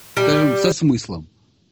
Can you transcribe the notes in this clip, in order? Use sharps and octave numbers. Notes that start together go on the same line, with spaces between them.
G3